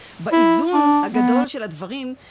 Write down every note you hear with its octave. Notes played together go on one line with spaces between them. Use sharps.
E4
D4
B3